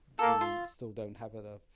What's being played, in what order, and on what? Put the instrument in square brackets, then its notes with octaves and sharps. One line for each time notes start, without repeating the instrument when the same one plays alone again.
[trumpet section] A#3 [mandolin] A4
[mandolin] F4